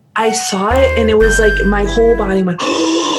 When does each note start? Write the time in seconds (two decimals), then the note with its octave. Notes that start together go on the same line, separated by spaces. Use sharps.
0.23 F#5
0.71 D#2 C5
1.21 G1 G6
1.82 E4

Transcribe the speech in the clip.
I saw it and it was like my whole body went,